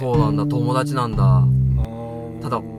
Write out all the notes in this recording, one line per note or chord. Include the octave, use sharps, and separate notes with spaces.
D3
C2